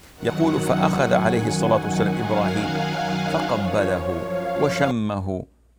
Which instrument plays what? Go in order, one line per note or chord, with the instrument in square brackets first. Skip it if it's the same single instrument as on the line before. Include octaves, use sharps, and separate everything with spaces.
[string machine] F#2 D#3 F#3 F#5
G#5
G#5
F5
F5
F#2 F3 C#5
F5